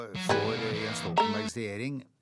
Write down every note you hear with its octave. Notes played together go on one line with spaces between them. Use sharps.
F#3
G#2 E3 G3 G#4 B4
B2 A#3
E3 A#3
A3 A4 E5 A#5